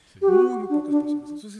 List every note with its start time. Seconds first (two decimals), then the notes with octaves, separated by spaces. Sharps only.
0.21 G4
0.28 F#4
0.69 D4
0.89 D4